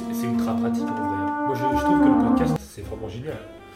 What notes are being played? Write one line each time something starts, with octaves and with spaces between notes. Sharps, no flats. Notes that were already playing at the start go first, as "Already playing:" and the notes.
Already playing: A#3
D4
D4
C4
A#3
C4
D#3